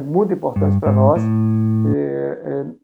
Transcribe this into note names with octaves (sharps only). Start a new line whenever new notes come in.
G2
G#2
A2